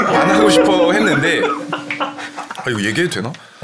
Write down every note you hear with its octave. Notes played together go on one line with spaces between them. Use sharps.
B3 D4 D#4 A#4 C#5